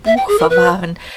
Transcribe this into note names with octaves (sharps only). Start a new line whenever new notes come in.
E5
G5
G#4
A#4
B4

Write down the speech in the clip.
buch verwahren.